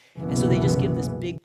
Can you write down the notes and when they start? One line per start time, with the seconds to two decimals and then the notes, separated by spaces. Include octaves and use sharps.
0.19 F#1 C2 B2 E3 B3